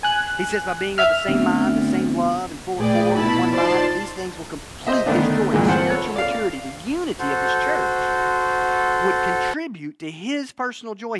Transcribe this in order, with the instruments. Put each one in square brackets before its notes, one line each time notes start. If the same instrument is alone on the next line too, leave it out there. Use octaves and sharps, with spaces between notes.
[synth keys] G#5 F#6
E5 F6
[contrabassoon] D2 [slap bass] B3 C4
[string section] A#2 A3 G#4 B4 D5 G5
B2 E4 A5 B5
D#4 F4 C5 D5 A5 C6
[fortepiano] C5 D#5 E5
D3 D#3 A3 B3 D4
G2 A#2 D3 E3 G#3 A3
C4 F4 C5 F#5 A5
A4 B4 C#5
D5 F5
[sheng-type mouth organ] F#4 A4 C5